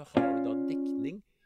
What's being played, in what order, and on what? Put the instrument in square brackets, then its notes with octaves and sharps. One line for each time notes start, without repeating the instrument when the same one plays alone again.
[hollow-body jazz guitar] C#4 F4 C#5 D5 F5